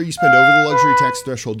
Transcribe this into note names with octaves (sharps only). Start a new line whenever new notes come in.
F5
B4